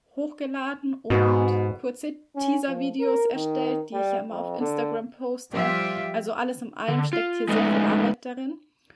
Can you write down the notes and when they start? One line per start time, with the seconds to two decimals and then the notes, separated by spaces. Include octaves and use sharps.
1.10 G#2 B2
2.36 C#4
2.68 F3
2.99 A#4
3.35 D#3
3.93 G3
4.30 F2
4.60 D3
5.52 F3 G3 F4 G4 E5
6.88 D3
7.13 F4
7.49 G#3 A3 B3 C#4 D#4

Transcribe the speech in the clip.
hochgeladen und kurze Teaser-Videos erstellt, die ich ja immer auf Instagram poste. Also alles in allem steckt hier sehr viel Arbeit darin.